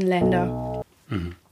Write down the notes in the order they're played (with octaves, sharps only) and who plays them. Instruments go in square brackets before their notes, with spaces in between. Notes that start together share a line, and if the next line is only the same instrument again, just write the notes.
[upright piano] B1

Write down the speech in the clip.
Länder. Mhm.